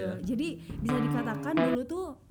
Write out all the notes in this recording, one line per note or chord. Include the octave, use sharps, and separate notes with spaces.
E3
D3
C#3
D3
C#3
E3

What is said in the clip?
ya jadi bisa dikatakan dulu tuh